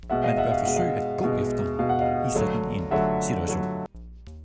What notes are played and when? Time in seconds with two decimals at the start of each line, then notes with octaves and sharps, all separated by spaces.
0.10 B2 G#3 E5 F#5
0.24 D#5 F5
0.37 E5 F#5
0.52 F5
0.65 B2 G#3 F#5
0.76 D#5 F5
1.23 B2 G#3
1.79 B2 G#3 F5
1.89 F#5
2.00 D#5 F5
2.35 D3 F#3 A3
2.91 D3 F#3 A3 E5 F#5
3.47 D3 F#3 A3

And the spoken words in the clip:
man bør forsøge at gå efter i sådan en situation?